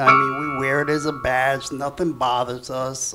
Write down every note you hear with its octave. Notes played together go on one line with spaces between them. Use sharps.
C#6 D6 E6 F6 C#7 D7